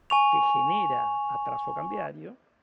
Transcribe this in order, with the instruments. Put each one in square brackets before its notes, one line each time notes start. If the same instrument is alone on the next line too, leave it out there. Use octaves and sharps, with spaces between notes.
[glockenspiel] G#5 C#6 F7